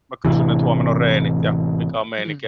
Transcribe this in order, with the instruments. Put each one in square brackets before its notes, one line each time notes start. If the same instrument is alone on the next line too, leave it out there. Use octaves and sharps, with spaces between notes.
[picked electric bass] A1 A2 C3 E3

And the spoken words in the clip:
mä kysyn, että huomenna on reenit ja mikä on meininki mm.